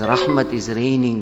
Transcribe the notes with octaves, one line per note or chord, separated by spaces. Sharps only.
C#5
F#4
C5
D#4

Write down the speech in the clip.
rahmat is raining